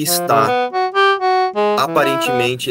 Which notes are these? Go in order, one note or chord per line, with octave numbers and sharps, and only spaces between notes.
F3
C#3
B3
F#4
G4
F#4
G#3
E3
E4
B3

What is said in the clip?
está aparentemente